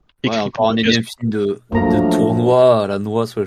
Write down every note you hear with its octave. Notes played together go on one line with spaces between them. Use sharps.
G2 F3 F#3 A3 A#3 D4 A#5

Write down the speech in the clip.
Ouais, écrit encore pour un énième film de, de tournoi à la noix sur le